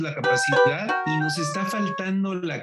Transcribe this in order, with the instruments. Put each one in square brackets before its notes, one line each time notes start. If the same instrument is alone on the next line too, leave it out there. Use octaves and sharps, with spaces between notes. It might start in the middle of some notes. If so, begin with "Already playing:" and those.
[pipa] G4 B4 [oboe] G5
[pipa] C#5
G4 B4
[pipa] F#4 A#4 [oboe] G5
[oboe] A#5
G5
D5
C#5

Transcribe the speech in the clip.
la capacidad y nos está faltando la